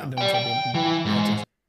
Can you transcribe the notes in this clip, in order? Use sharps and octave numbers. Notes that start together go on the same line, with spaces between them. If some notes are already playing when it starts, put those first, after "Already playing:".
D5 G5
G5
E3
G#2